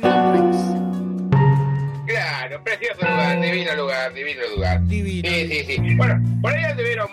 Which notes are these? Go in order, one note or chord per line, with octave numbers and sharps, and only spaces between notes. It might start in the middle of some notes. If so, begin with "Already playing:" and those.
F#2 B3 F#4 D5 F#5 A5
F4
C#3 A5 A#5
F3 B4 A5
F2
A#2 F3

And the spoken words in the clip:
Gran Rex. Claro, precioso lugar, divino lugar, divino lugar. Divino. Sí, divino. sí, sí. Bueno, por ahí anduvieron